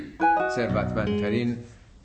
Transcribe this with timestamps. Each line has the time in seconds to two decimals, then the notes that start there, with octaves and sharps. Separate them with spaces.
0.20 E4 B4 G#5
0.37 F#4 D#5
0.70 B1
1.07 G#3